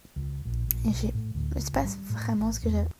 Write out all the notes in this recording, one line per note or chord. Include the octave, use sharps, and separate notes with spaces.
C#2
A#1
A#1
B1
A2
D2
C#2
G#1
G3
A2
A1
E2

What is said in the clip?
Et c'est pas vraiment ce que